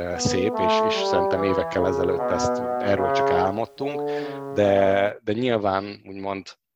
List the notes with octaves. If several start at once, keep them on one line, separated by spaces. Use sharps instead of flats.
B3
A3
G3
E3
C#3
B2
B2
C#3
D3
C#3
B2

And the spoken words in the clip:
szép, és, és szerintem évekkel ezelőtt ezt erről csak álmodtunk, de, de nyilván úgymond